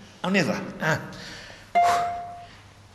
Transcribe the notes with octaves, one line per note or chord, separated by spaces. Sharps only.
F5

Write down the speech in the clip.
On y va. Hein